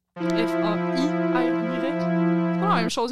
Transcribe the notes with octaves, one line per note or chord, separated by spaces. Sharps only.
F3 E4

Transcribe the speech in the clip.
F-A-I-R-Y. C'est pas la même chose.